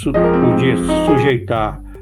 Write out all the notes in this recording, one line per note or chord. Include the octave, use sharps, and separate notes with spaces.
F2 F3 G#3 D#5
A#4
C4
D#4
C4
D#4
G#4